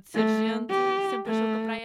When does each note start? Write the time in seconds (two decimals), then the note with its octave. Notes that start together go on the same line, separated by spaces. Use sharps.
0.15 A3
0.70 G4
1.27 A3